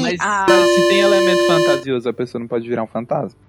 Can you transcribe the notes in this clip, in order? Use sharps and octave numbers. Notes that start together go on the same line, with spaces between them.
F4 D5